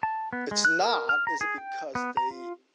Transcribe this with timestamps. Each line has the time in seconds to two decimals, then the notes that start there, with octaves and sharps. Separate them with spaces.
0.03 A5
0.33 B3
0.51 G#3
0.65 F#6
0.80 A#4
1.09 F6
1.27 A#5
1.41 G#4
1.58 G5
1.95 B3
2.17 A#5
2.31 F4